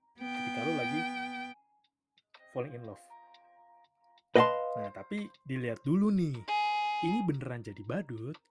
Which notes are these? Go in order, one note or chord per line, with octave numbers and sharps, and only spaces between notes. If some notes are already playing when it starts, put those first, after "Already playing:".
B3 G5
B4 D#5 F5 F#5 A5 C6
G#4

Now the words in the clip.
ketika lo lagi falling in love. Nah, tapi dilihat dulu nih, ini beneran jadi badut